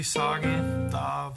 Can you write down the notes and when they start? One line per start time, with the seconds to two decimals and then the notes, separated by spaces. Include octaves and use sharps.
0.16 G#3 A#4
0.43 F2 A#2 C4 F6